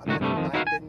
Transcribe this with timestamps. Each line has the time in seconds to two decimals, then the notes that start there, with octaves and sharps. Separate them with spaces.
0.07 C#2 A2 D#3 F#4
0.20 G2 C3 G3 A3
0.36 F2 D#3 F3
0.53 D#4 E4 F#4 B4 C#5 F5
0.67 G#5